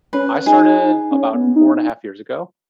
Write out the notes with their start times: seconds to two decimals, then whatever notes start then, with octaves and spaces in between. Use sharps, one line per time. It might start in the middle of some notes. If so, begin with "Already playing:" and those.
0.13 C#4 B4
0.46 D#4 G#4
1.11 C#4
1.34 B3
1.56 D#4